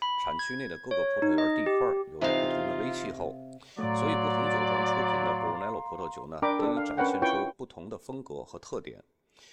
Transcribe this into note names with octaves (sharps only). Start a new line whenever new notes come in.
B5
G#6
C#5
D#4
D#5
G4
C3 E3 C4 D#4 F4 F5
A2 F#3 A3 D5 F5 A#5 C6
D4 A#4 G5 A#5 B5 D6
D4 A4
F5
C#4 A#4 B4 C#5 F#5 G5
E4 F4 B4 C#5 G5 C#6